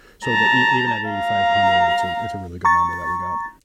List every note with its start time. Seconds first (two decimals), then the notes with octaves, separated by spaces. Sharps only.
0.25 A5 A#5
1.09 F5 A#5
2.65 A#5 C#6 A6